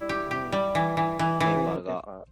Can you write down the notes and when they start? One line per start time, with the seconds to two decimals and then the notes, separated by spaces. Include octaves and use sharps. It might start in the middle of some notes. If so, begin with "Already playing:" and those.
Already playing: G3 E4
0.09 G4
0.31 G4
0.52 G3
0.75 E3
0.97 E3
1.19 E3
1.40 E3